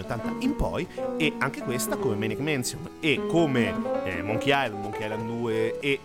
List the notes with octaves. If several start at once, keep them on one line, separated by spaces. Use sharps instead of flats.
A3
A3
A#3
A#3
C4
B3
A#3
A3
A3
G#3
G3
G#3
A3
A#3
A3
A#3
C4
C#4
D4
C4
C#4
G4
A4
A#4
B4